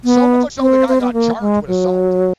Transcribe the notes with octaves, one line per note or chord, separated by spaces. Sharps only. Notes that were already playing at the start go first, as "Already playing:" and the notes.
B3
C4
C4
B3
A#3
G#3
F#3